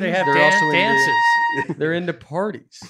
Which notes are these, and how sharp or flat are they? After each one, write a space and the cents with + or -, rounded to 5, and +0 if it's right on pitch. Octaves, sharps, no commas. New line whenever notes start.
A#5 +10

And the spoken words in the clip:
They have They're dan- also into, dances? they're into parties.